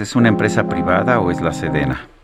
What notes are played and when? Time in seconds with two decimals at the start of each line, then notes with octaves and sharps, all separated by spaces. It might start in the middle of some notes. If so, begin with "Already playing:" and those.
0.19 F3 G#3 C4 F4
0.68 F3 G#3 C4 F4
1.18 C3 D#3 G3 C4 D#4
1.67 C3 D#3 G3 C4 D#4